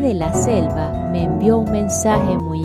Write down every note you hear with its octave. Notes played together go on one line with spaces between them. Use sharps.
E5
E2 B2 G#3 C#4 F#5
E5
E5
E5
E5
F#2 D#3 F#3 A3 F#5
F#5
E5
E5
E2 C#3 G#3 C#5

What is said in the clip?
de la selva me envió un mensaje muy